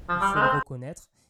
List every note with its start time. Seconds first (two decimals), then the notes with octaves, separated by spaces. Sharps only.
0.09 F3
0.21 G3
0.35 G#3
0.42 C4